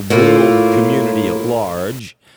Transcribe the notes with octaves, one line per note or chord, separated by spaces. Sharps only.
A2 A#3 E4 F4